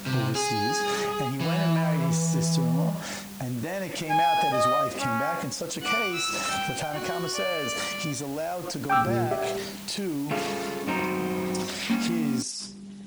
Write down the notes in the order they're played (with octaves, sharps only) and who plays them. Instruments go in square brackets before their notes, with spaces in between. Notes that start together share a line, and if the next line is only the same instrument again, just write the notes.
[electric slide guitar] C3
G#4
E3
[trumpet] G#5
D#5
C#4
[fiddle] F#5 D6
E6
G5
F#4
D5
[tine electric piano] G5 D6 E6
A#2 G3
G4 E5
[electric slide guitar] C#4 F4 G#4 A4 F5
F#2 C4 D#4 F#4 C5 A#5
A#3 C#4